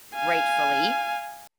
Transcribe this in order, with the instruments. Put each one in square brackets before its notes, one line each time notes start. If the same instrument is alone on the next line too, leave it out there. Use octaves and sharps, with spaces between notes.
[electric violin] F5 G#5